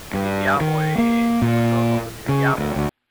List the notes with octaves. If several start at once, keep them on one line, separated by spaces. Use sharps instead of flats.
G2
D#3
A#3
A#2
C#3
D2
D2